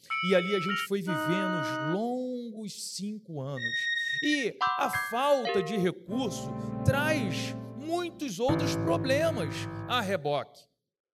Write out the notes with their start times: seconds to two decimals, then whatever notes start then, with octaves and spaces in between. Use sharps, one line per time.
0.10 E6 C#7 D7 F#7
0.35 C#7
0.69 F6 A#6 F7
1.08 D#4 F#6
3.54 A#6
4.61 F#5 B5 C6 D6 E6 G6
4.93 D6 G6 G#6 C7
5.45 G4 A#4 F5
6.09 A#1 C#3 G3 A3 C4
8.49 A1 G#2 D3 E3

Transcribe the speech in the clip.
E ali a gente foi vivendo os longos cinco anos. E a falta de recurso traz muitos outros problemas a reboque.